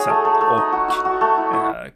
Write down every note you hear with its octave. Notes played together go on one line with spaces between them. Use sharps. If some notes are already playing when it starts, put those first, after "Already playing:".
Already playing: D#4 F#4 G#4 C#5
A3
A3
A3
D#4
F#4
F#4
F#4
A3
E4
E4